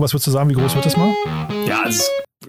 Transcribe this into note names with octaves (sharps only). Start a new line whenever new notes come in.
E2
C#4
G#4
D#2
G#3
E4
F4
C#5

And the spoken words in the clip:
Was würdest du sagen, wie groß wird das mal? Ja, also es